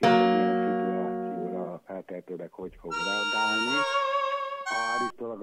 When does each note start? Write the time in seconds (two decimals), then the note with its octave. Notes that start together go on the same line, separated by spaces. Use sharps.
0.03 F#3 A#3
2.92 A#4 F6
3.33 A#5
3.72 C#5
4.66 G5 C#6